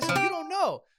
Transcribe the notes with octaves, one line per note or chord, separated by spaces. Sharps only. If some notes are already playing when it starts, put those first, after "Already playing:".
E4
F3
G4